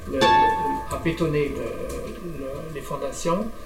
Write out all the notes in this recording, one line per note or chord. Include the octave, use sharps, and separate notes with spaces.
C#5 A5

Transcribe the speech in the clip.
à bétonner les fondations,